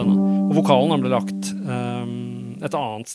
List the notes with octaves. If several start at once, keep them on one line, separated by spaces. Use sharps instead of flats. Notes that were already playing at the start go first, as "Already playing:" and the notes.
G3 D4